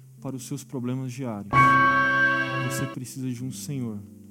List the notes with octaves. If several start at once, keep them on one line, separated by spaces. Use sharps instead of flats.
C3 E4 C#5 C#6 G6 C#7